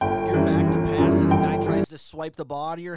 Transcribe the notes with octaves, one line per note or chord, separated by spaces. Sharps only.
G1 G5
F#2 E3 G3
G1
F#2 E3 G3
G1 G5
E3 G3